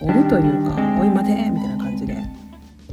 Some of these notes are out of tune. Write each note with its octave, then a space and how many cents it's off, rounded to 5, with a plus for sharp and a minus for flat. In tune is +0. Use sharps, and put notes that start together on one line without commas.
D#3 -10 G3 +0 D4 +0
G#3 -10 C4 +0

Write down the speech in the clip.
追うというか追い待てみたいな感じで。